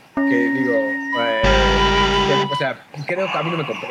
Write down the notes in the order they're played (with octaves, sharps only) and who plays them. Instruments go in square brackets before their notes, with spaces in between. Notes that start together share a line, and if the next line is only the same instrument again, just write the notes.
[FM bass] C#4 [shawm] A#5
[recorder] B5
[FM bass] G#1 [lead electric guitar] C#2 G3 [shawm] A#4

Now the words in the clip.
que digo, eh, que, o sea, creo que a mí no me compensa.